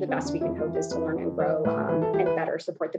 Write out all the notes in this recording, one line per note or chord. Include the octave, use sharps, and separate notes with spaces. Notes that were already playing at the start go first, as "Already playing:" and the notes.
Already playing: D3
C4
E2
D4
F2 E4
F4
E3
G4
F2 B4
F2
E3 C5
A2 B4
E3 B4
A4
E3 G4
B4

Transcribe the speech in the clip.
The best we can hope is to learn and grow um, and better support the